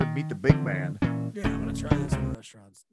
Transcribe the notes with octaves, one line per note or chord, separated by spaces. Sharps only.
D#3
D3 E3 F3 C4
A#2 E3 C#4
D#1 F2 A3 C#4
D1 C#3 F3 D4
C#2 C3 G#3 C4